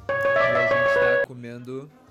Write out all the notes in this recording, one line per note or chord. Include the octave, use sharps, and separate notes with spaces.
C#5
C#5
E5
D5
E5
C#5
C#5
B4
C#5